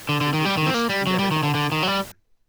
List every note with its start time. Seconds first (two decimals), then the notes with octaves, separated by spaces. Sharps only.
0.09 D3
0.21 D3
0.33 D#3
0.45 G3
0.57 D#3
0.66 C4
0.74 A#3
0.90 G3
1.07 F#3
1.19 G3
1.31 D#3
1.43 D3
1.55 D3
1.72 D#3
1.83 F#3
1.88 G3